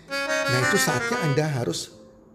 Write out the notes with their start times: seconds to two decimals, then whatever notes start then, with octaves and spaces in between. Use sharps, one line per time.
0.11 C#4
0.27 C#4 D#4
0.44 C#4
0.61 C4 D4
0.74 C4
0.86 B3
0.99 A#3
1.11 B3